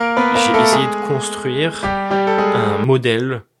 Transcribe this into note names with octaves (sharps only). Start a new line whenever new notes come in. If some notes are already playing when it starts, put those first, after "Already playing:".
Already playing: A#3 A#4
B3 B4
A#3 A#4
A3 A4
G#3 G#4
G3 G4
G3 G4
A4
G#3 G#4